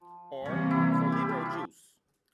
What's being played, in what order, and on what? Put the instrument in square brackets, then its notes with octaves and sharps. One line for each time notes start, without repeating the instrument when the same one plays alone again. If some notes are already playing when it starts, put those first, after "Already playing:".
Already playing: [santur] F3
[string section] C3 E3 G3 A#3 [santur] C#4
[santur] E4
E4
G3 G4
F3 F4
E4